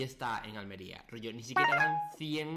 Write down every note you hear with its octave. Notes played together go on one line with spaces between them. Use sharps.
F#4
A#5
F5
G#5